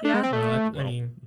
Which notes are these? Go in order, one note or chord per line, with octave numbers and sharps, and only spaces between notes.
D4
G#3
C4
A3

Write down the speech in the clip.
yeah. So, I, I mean,